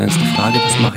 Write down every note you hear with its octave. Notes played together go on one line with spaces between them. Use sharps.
E3 F#3
A#3
A5
A#4
B2